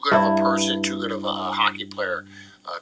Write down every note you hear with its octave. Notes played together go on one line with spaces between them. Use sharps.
G2 E4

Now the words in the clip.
good of a person, too good of a, hockey player uh,